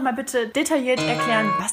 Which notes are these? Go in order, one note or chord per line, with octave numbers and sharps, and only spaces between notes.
D#3 B4 C6
C#5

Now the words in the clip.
mal bitte detailliert erklären, was